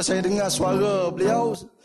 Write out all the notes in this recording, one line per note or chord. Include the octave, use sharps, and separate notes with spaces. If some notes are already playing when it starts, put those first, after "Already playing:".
D3 F#3 B3
D3 F#3 B3
D3 F#3 B3